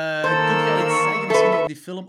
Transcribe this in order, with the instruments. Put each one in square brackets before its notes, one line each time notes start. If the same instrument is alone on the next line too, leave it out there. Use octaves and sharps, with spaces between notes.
[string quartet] D#3 A#3 E6 [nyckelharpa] A4 [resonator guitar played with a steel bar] C5
[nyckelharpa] C#6
[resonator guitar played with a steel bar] A4 B4 [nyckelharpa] E5